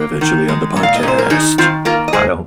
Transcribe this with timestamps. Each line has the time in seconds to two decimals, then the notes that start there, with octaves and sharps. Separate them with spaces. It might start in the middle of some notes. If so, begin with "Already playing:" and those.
Already playing: A#3
0.21 D#3
0.48 G#3
0.76 A#2
0.83 F5
0.96 D#5
1.03 A#2 C5
1.18 A#4
1.30 D#3 D#4 G#4
1.58 D#3 C4 F4
1.85 A#3 F4 A#4
2.08 D#5
2.13 G#3 G#4 C5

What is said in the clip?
eventually on the podcast? I don't